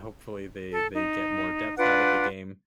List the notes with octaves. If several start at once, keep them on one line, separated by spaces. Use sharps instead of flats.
A4
D#4
D4 F4 B4 F#5